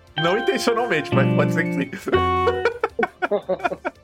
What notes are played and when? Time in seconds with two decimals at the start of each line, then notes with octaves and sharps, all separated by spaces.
0.18 F4 G5
1.12 B2 F3 G3 D4
1.65 C#7
2.14 F2 F#4 C#6